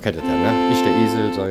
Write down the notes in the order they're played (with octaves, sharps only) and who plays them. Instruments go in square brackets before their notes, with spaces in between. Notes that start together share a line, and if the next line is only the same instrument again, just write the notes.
[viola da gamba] C4 F4 [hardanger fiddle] A4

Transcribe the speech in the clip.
kennt das ja, ne? Ich, der Esel, soll